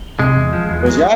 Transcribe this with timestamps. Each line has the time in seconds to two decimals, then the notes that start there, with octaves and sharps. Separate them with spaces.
0.19 C3 G#3
0.36 E2
0.53 F3
0.69 E2
0.85 F#3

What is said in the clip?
pues ya